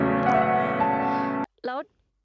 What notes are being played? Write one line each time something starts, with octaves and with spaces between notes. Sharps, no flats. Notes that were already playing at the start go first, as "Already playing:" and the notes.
Already playing: E2 C#3 F#3 A3 C#4
F#5
E5
F#5
A5